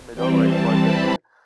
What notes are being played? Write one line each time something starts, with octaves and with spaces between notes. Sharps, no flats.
E3 G3 C4 G5
A5
B5